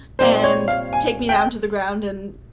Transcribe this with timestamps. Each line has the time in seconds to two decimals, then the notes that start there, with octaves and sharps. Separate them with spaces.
0.19 A#2 G3 C4 D#4 C5
0.44 C#5
0.68 F5
0.93 G#5
1.29 G5